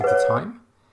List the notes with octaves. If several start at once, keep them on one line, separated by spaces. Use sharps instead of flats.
B4 C#5 F#5